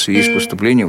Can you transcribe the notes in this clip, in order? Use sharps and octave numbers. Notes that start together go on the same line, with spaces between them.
A#3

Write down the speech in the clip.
связи с поступлением